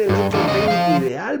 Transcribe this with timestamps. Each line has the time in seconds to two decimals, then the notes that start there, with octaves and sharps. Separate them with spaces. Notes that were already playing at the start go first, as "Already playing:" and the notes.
0.09 G2
0.34 A2 D#3 E3 D4 F4 A4
0.48 E2 C#3 D#5
0.68 F3 F5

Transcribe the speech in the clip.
el otro técnico ideal